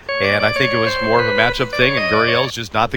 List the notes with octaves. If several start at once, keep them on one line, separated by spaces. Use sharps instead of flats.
C#5
D5
D5
C#5
C5
B4
D5
C#5
D#5
D5
C#5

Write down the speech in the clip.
And I think it was more of a matchup thing, and Gurriel's just not the